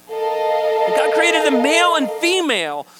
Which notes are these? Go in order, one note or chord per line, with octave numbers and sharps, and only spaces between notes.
A4 A#4 D#5 F5